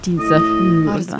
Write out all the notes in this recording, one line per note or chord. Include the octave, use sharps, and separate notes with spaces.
A2 D#5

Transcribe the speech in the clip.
Dienstag früh? Aber das oder?